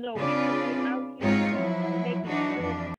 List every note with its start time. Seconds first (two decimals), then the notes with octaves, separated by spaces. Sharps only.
0.16 C#3 C4 D4 F4 B4 D5
1.21 G#2 C4 D#4 F4 C#5
1.53 F3 F#3 E4
2.26 E3 F#3 D4 D#4 F#4
2.60 F2 E3 F3 D4